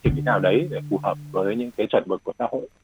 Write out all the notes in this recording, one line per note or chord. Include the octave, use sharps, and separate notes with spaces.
D3 D4